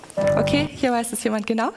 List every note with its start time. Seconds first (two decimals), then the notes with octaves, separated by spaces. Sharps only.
0.17 G1 G2 G3 D5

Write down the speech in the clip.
Okay, hier weiß es jemand genau.